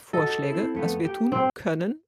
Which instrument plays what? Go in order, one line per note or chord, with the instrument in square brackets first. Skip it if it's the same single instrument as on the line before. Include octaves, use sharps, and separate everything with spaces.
[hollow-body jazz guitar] F#4 D#5 [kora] A4
[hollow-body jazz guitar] C4 E4
F2 A3 B3
G4
[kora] C4